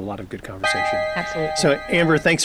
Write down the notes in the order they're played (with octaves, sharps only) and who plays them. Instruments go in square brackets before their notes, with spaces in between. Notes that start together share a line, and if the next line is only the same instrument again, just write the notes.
[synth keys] D#5 G5 G#5 B6 C7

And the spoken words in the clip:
lot of good conversation. Absolutely. So, Amber, thanks